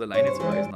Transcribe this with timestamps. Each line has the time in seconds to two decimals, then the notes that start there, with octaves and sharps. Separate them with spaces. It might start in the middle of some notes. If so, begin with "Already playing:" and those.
0.14 G#2 C#5
0.27 C5
0.40 E3 G#3 C5
0.51 D5